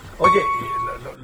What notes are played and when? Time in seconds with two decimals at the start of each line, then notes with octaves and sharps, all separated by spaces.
0.24 C#6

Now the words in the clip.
oye, eh,